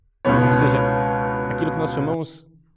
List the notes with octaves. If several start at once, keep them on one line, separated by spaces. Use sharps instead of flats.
C#2 B2 B3 C#5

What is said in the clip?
Ou seja, aquilo que nós chamamos